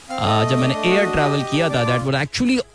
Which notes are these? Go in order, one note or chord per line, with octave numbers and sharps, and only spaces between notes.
C4 F5 F6
A4 D#5 D#6
A3
D4
A3
F#4
D4
G4
G4
D4
D4 D5 D6
F4